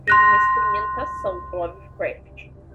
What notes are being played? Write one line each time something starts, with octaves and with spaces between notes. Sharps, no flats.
C6 F#6 A#6